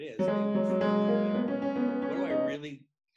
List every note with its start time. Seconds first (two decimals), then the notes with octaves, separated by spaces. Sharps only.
0.19 F#3
0.28 G#3
0.55 F#3
0.70 F#3
0.81 G#3
1.08 A#3
1.35 B3
1.48 C#4
1.62 C#4
1.76 B3
1.88 B3
2.02 C#4
2.15 C#4
2.30 D#4